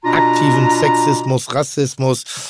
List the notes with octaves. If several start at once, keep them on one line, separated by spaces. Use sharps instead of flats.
B2 D4 F4 A#5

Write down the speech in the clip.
aktiven Sexismus, Rassismus,